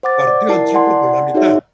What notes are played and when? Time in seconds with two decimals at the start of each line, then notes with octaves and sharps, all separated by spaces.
0.03 C5 F#5 D6 A6
0.27 D5
0.49 E4 A#4 A5 C7
0.74 D5 F#5 G#5 C6
1.34 D#4 F#4 G#4 C#5 E5